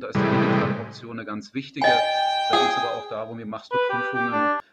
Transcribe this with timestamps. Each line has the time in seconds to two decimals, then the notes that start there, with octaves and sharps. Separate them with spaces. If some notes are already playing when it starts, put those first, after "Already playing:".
0.15 A2 C3 E3 G3 G#3
1.82 D#5 G5 G#5
2.53 G#4
3.71 B4
3.89 G4
4.14 G4
4.32 D4